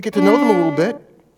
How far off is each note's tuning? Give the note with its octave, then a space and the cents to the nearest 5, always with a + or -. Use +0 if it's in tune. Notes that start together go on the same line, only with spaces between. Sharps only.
D4 -30